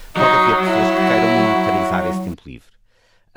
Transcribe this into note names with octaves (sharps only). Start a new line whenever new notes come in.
F#3 D#4
E4